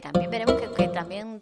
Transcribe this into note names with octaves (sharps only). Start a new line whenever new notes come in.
F3
C4 E4 A#4 E5
F3